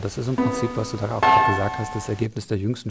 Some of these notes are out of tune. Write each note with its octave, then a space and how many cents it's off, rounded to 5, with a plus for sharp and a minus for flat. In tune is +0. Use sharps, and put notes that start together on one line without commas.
B3 +0 B5 +0
F#5 +0 A5 -10 C6 +45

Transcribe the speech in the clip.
Das ist im Prinzip, was du da auch gerade gesagt hast, das Ergebnis der jüngsten